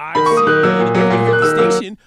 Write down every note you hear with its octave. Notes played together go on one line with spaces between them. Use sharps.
D#3 B5
A#3 C#6
D#6
D#3 F#6
F#3 A#3 E6
A#2
F#3 A#3
A#2
A#3
F#6
D#3 E6
F#3 A#3 E6